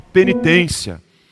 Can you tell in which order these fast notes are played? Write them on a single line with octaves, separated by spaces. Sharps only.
B3 A#3 B4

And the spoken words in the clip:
penitência,